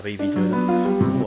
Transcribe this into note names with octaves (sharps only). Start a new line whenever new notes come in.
D4
F#3
B3
F4
G3
C3